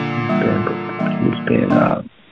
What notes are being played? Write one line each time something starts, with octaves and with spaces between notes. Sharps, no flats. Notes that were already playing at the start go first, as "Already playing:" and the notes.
Already playing: A#2 D3 G3
E3 G3 A#3 D4
E3 G3 A#3 D4
E3 G3 A#3 D4